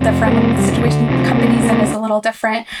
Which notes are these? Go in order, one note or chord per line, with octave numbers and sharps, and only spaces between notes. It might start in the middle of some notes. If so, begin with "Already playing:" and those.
Already playing: F2 C3
C4
C3 A#3
G3
D2
D3
C3 F3
A#3
D2
A#3